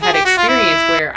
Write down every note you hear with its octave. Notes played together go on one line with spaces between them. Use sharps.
G#4
G4
F#4
F4
E4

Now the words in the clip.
had experience where